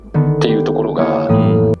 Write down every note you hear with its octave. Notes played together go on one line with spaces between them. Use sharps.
D3 D#3 B3
G4
D7
A#3 B3 E4 C#5 F5
A2 E3 A#3 D#6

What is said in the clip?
っていうところが、